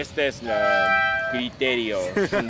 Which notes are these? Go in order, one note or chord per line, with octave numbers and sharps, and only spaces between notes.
E5 G5